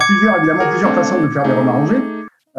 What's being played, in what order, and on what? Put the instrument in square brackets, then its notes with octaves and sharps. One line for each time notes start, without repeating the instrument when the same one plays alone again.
[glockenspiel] D6 G#6 C#7
[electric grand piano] F#4 G#4 A#4
A3 C4 D4
A3 D#4 G#4